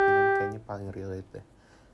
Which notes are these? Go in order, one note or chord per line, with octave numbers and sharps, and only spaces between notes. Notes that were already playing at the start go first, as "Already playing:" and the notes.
Already playing: G4